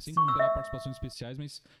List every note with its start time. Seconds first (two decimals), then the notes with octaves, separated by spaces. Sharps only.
0.17 C#6
0.28 E6
0.39 E5